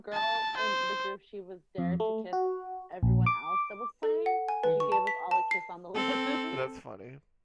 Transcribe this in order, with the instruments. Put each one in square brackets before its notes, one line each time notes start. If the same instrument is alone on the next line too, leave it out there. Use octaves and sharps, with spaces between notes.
[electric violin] A5
C5
[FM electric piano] F2
A3
F#4
A#1
D6
[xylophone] A4
F#5
G#5
B4
C#6
A5
B6
A5
C7
[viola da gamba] C4 A4